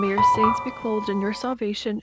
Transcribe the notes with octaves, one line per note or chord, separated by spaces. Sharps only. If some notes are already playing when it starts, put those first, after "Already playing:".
Already playing: D6
B5
B5
D6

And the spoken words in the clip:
may your saints be clothed in your salvation,